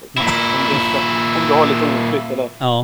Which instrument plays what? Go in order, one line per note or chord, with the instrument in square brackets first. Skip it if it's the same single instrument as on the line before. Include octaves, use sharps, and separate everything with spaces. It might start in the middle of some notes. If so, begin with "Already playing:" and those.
[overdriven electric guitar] A#2 E4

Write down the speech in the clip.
Liksom. Ja. Om, du inte, om du har lite oflytt eller Ja.